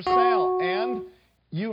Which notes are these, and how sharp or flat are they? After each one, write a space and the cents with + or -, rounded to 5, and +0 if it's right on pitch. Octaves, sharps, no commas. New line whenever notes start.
F#4 -10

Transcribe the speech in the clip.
sale, and you